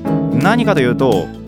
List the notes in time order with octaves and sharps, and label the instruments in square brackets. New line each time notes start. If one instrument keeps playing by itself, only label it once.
[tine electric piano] D#3 E3 G#3 C#4